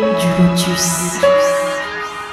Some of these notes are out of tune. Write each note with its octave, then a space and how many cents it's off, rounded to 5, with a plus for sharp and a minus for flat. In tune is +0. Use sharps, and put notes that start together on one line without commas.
C#5 +10
C#5 +25